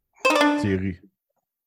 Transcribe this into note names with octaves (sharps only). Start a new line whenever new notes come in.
C5
D#4
D5
D4